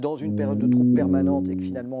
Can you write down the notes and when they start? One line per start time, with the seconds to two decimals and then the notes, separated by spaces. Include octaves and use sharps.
0.22 G#2
0.58 B2
0.95 F#2
1.31 F#2